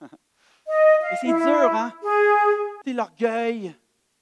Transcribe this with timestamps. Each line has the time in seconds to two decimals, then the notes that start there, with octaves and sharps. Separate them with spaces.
0.68 D#5
1.02 F5
1.26 E4
2.02 G#4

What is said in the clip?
Et c'est dur, hein? C'est l'orgueil.